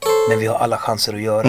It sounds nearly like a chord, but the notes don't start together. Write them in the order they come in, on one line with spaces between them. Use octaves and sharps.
C#5 A4 C5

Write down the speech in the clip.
Men vi har alla chanser att göra.